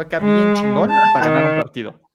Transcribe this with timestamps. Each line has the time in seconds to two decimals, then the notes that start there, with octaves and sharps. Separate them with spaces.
0.21 G#3
0.90 A5
1.21 D#3